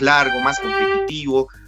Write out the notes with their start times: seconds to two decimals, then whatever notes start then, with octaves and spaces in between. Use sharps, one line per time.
0.20 G5
0.61 G4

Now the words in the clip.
largo, más competitivo,